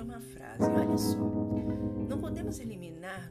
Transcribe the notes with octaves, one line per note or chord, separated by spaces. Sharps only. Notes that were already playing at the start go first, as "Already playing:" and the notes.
F#2 A2 G#3 B3 D#4